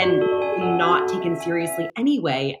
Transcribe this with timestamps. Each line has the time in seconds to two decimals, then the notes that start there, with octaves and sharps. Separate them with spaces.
0.02 F#4 D5
0.21 A4
0.31 D5
0.42 G#5
0.61 A4 F#5
0.81 F#4
1.01 A4
1.20 E5
1.40 G#5
1.61 E5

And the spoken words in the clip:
and not taken seriously anyway.